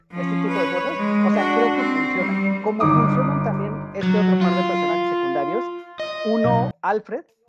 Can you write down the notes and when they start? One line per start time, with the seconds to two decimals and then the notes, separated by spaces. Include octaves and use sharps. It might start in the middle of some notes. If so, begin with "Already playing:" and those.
0.11 F3 C#4
0.49 B4 C#5
0.96 G#3
1.35 D4 F#4
1.76 C4
2.18 G3
2.80 G1 D#4 D6 D#6
4.03 F#3
4.41 F4
6.00 D#5
6.44 B1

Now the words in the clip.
este tipo de cosas. O sea, creo que funciona. Como funcionan también este otro par de personajes secundarios. Uno, Alfred,